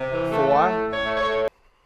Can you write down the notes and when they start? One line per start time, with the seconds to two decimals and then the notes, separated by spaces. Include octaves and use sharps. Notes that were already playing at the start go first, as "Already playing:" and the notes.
Already playing: C3
0.12 E3
0.31 A3
0.49 A3
0.67 A2
0.86 A2
0.92 C#5
1.04 A3
1.16 C#5
1.22 A3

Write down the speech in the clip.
Four,